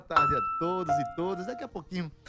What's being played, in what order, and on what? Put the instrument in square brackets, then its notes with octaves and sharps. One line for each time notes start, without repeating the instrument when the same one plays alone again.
[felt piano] E6
F5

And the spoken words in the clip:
tarde a todos e todas. Daqui a pouquinho